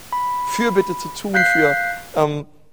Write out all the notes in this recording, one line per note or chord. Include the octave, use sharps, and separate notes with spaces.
B5
F5 F#6 G6 B6 C7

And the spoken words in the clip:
Fürbitte zu tun für, ähm,